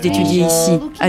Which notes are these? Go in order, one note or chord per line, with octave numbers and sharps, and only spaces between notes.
G2
E3